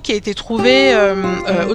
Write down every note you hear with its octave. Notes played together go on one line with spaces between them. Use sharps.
G4
F4
G3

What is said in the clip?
qui a été trouvé au